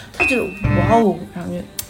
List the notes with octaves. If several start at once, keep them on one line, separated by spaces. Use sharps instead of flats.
D#7 E7
C2 A2 D3 G3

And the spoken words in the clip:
他觉得哇哦，然后就